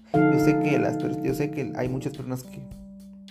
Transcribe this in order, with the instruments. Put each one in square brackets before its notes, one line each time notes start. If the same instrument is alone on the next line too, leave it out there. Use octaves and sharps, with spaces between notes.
[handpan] D3 F3 D#4 A4 F5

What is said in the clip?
yo sé que las yo sé que hay muchas personas que